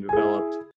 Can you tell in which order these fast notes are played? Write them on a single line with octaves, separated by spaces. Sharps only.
G#5 G#4 E4